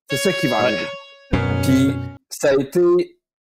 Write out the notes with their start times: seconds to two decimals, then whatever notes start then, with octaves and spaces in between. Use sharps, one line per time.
0.10 C#5
1.33 F#2 B2 C#4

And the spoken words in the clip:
C'est ça qui va arriver. puis ça a été